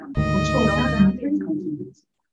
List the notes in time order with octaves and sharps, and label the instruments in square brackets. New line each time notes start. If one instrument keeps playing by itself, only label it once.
[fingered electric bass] D2 G#2 D#3 [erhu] D#5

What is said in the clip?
不错，家庭非常重要。